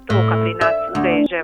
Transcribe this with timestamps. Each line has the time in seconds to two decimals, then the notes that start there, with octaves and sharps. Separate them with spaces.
0.10 A2
0.61 E5
0.95 D2